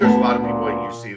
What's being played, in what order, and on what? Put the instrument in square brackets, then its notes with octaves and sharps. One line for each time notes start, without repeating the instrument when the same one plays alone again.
[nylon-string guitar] D2 B3 A5
[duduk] A#2